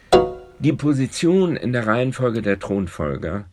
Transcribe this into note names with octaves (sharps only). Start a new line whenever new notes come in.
F#3 D#4 F#4 B4 F5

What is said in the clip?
die Position in der Reihenfolge der Thronfolger,